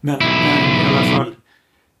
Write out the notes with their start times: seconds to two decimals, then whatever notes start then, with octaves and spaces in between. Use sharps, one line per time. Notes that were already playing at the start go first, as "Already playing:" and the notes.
0.21 B1 E4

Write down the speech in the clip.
Men, men i alla fall